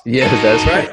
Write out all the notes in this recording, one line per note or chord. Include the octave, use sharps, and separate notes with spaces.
D#4 F#4 A4 A#4 C#5 D#5 A5